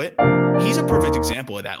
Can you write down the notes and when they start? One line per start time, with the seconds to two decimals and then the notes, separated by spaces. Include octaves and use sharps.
0.18 C3 F3 A#3 D4 D5 F5
0.54 D5
0.90 D#2 D#3 A#3